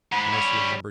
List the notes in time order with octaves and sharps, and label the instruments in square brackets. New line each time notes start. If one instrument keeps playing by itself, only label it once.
[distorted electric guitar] G#2 [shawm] B5
[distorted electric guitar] G3 C#5